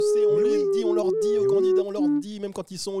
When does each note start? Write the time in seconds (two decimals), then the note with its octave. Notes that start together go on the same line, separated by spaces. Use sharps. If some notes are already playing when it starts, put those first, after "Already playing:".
Already playing: G#4
0.64 G4
0.83 F4
1.02 F#4
1.13 A4
1.21 G#4
1.40 G4
1.59 F#4
1.98 D4